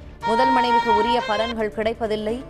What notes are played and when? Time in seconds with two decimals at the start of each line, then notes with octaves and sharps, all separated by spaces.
0.22 A#4
1.20 C5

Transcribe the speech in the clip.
முதல் மனைவிக்கு உரிய பலன்கள் கிடைப்பதில்லை.